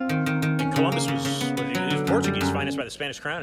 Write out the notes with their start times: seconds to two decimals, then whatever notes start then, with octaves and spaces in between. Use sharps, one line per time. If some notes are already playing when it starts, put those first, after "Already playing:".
Already playing: C4 F4
0.09 D#3
0.26 D#3
0.42 D#3
0.59 C#4
0.76 C#3
0.92 A#3
1.08 C#3
1.25 C#3
1.41 B3
1.57 B3
1.75 F#3
1.90 D3
2.07 F#2
2.24 G3
2.41 F#2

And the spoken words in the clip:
And Columbus was was he was Portuguese, financed by the Spanish crown.